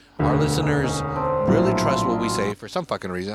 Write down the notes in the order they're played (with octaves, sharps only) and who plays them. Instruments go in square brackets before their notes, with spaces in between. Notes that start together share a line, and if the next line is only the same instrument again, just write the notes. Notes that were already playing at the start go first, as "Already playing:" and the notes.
[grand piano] E1 D2 D3 [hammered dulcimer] B3 C#4
[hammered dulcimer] C#4 D#4
C#4 D#4
C4 D4
[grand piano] A#1 A2 F#3 [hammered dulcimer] E4
[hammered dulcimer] F4
E4
F4
E4
F4
D4 E4
D#4 F4
F#4 G#4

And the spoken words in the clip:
Our listeners really trust what we say for some fucking reason.